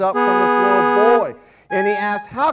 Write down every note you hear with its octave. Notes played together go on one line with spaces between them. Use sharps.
B3 G#4
G#5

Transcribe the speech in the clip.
up from this little boy. And he asks, How